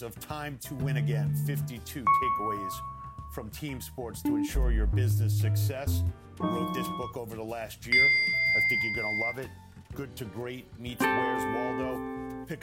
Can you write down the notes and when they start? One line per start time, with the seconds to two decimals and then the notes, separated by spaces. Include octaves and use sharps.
0.80 D3 A3
2.07 C#6
4.25 D4
4.54 G#1
4.93 G#2
5.87 F2
6.40 F3 F#3 D#4 F#4 C#6
7.92 C7
11.00 C4 G4 A4